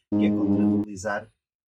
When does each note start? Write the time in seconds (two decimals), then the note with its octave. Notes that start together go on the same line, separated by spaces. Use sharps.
0.12 G#2
0.42 G2
0.53 G#2